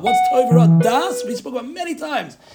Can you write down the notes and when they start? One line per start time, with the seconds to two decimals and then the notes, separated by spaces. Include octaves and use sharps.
0.06 F#5
0.51 E3
0.80 B4